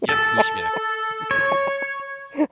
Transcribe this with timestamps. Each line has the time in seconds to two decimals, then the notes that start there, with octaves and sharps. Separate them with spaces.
0.09 A4
1.31 C#5